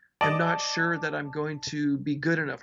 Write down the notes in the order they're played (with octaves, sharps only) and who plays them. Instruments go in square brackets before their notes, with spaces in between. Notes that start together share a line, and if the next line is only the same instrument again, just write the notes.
[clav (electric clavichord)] D5 D#5 [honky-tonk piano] A5 D6